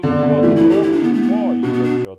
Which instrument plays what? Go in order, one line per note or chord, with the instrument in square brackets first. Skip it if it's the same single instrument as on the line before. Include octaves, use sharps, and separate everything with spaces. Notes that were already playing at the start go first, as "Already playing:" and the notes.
[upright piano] D3 [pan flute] B3
[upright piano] D3
[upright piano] E3 [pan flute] A3
[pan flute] E4
G4
E4
D4
B3
A3
B3
[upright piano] B2 [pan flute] D4
[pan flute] B3
D4